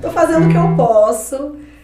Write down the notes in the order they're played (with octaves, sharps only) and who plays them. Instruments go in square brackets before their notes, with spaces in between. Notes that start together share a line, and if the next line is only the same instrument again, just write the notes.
[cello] E3